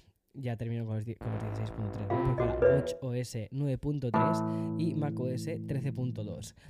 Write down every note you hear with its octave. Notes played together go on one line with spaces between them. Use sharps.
A1
C3 F4 F5
B1 F#4 D#5
E2 B4 C#5 E5
A2 E3